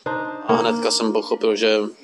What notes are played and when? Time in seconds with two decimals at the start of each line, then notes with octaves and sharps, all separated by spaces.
0.06 D4 D#4 C5
0.49 A#3